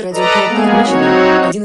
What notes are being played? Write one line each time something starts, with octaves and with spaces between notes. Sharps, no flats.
A4 B4 D5 D#5 A#5
G#3 A#3 B3 G#4
F#3 C4 D#4 F#4 C#5